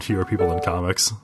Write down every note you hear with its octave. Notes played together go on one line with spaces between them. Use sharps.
F#4
A4 D5 F#5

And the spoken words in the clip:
fewer people than comics.